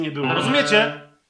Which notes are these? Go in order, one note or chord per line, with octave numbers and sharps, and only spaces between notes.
C3
E3
D3
C3
D3